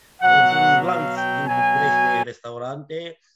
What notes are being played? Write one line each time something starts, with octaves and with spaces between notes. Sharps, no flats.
B2 F#3 F#5
F5
G5
B2 F#3 G#5